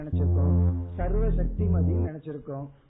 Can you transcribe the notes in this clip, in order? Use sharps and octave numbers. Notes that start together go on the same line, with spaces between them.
F2
E1
F2